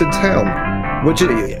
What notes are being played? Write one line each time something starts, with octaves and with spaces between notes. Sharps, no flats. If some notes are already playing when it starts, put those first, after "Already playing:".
Already playing: E4
G3 C4
G2
D3 A3 C4
E4
G2 F4
D3 A3 C4
A2
F3 A#3 D4
E4